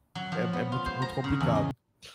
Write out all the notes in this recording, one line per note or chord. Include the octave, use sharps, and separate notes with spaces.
F#3
F3
B3
F4
C5
A#5
C#3
E2
D#5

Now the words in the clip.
é, é muito, muito complicado.